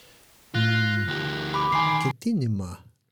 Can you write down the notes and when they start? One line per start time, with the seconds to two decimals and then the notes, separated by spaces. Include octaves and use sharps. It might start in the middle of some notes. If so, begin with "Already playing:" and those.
0.55 F4 F#6 A#6
1.08 D2 G4
1.54 B5 D6
1.72 D#3 G#5 C6 C7